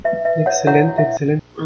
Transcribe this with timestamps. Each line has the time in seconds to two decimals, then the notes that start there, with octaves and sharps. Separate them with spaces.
0.04 B4 E5
0.25 B4 E5
0.46 E4 C#5 F#5
0.67 E4 C#5 F#5
0.88 E4
0.98 E5